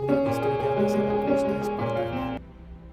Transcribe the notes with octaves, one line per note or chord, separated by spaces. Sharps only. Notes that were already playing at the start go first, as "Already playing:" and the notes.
Already playing: G#4
C#4
A#2
G#4
G#4
G#3
G#3
G#4
C#4
G#3
G#4
A#2
F4
C4